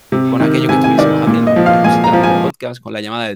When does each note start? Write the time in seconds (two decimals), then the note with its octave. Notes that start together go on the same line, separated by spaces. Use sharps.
0.12 C3
0.40 D#3
0.69 C3 G#5
0.84 G#5
0.98 D#3 D5
1.27 A#2
1.47 D#5
1.56 F3
1.66 F5
1.84 A#2 G#5
2.04 A#5
2.13 F3
2.23 G#5